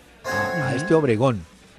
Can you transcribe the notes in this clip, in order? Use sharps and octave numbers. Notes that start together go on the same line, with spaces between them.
A3 C4 C#4 F#4 C#5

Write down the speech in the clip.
a, a este Obregón